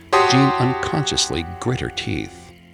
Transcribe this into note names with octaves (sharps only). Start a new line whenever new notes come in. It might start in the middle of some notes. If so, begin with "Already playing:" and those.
F#4 G4 C#5 A5 C6 D#6